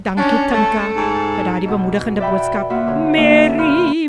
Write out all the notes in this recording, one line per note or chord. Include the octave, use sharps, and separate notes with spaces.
C#4 D4
A3 A4
G#2
G#2 B2
B4 D5 E5 G5 B5
A#3 F4 F#4 B4 E5 F#5
D3 B4 C#5
A#3 D4 A4 B4 E5 A5
A#2 F4 B5 F6 G6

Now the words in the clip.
dankie Tinka vir daardie bemoedigende boodskap. Mary,